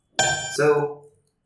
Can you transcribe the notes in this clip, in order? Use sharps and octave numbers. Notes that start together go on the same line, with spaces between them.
G5